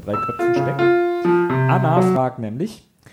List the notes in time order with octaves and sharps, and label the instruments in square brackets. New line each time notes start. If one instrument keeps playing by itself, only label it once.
[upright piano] E6
F4
C#3
F4
F3
C3
F#3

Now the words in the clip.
drei Köpfen steckt. Anna fragt nämlich,